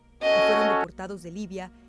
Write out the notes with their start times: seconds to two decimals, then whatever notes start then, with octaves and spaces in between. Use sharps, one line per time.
0.22 C#4 F#4 A4 D#5